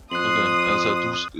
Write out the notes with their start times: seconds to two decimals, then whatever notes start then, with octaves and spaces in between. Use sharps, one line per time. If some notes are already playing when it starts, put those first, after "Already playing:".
0.11 F2 C6 D#6 F#6 C7 F#7